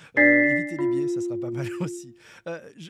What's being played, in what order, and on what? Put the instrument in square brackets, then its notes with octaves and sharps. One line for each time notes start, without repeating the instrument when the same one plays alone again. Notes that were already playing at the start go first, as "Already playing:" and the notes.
[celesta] D4 D5 A6 B6 C7
F4